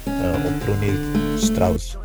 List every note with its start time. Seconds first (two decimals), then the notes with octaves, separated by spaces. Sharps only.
0.07 C#4
0.34 D3
0.61 D3
0.88 D3
1.15 A3
1.43 A3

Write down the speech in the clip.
uh, op Bruniel Strauss.